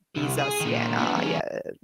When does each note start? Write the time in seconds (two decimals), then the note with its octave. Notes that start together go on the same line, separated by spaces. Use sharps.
0.17 C2
0.39 G#4
0.60 A#2 D#3
0.98 B3 D4
1.15 E2 C#4